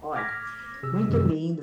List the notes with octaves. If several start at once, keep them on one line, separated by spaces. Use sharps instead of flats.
D6 F6 G#6 A#6 B6
C3 G#4 E6
F#2 C3 D#3 E3 G#3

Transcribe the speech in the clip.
Olha, muito lindo.